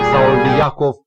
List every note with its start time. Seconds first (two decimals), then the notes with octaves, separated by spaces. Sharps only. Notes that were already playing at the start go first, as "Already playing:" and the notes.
Already playing: A#2 G3 G#4
0.13 G3
0.45 G3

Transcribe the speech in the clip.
sau lui Iacov